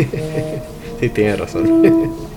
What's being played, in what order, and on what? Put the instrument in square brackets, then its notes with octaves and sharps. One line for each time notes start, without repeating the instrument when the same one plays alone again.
[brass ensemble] D#3
A#3
E4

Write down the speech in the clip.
Sí, tiene razón.